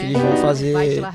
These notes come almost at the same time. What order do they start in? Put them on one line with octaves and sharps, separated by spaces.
B3 G4 D4 F#4 D#4